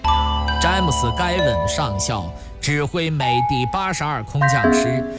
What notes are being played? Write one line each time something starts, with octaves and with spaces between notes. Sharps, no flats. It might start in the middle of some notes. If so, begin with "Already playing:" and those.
D2 A5 B5 D6
G6
D5
G#5 A5
F5 C6 G6 A#6 B6
B3 C#4 G#4 E5 G#6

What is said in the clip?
詹姆斯·盖文上校指挥美第八十二空降师